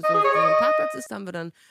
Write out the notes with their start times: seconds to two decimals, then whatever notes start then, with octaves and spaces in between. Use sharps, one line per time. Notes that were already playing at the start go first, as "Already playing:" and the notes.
0.04 D#5
0.14 G#4
0.24 C#5
0.35 D#5